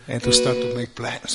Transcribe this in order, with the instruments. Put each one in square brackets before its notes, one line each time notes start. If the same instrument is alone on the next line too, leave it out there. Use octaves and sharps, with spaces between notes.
[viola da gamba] A#3 F#4 B4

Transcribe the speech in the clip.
and to start to make plans.